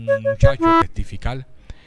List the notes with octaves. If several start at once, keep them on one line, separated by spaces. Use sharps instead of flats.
C#5
C#5
C#5
E4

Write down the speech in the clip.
muchacho a testificar.